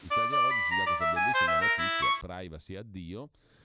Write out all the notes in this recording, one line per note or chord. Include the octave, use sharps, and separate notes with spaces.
D5
D5
B5
A#5
D5
E5
G#5
C5
E5
A#4
E4
C#6